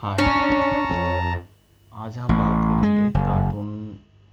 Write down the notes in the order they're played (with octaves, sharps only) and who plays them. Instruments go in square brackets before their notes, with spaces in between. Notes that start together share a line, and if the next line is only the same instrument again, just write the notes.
[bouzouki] C#4 [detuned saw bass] D4 [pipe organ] A5 A#5
[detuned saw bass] F2
[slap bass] A1
G#3
F#1